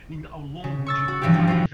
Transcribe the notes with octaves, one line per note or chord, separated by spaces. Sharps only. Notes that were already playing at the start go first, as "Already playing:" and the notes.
C#3
C#6 E6 A6
F#4
G2 E3 F3 B3 G4
B1
F3 F4 F#4